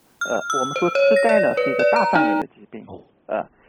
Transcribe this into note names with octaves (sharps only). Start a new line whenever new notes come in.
F6
E6
C5
C#5
A#6
D5
B4
D5
A#5
D#4